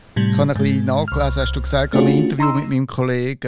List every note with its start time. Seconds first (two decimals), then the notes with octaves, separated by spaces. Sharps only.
0.16 A2 C3 G3
0.56 G#2 G#3
1.08 C2 F6
1.93 A3 C#4 D4 F4 F#4 G#4
2.39 D#4 A#5 C6 E6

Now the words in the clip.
ich habe ein bisschen nachgelesen, hast du gesagt, ich habe ein Interview mit meinem Kollegen